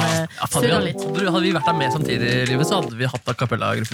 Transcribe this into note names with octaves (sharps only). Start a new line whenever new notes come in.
F#2 D3 B4
G3 B3
E4
A2 E4 G4 A5
C2
D#3 E3 F#3 B3 F4 G#4